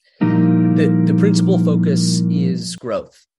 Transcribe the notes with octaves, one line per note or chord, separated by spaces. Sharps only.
A#2 F3 G3 A#3 D#4 E4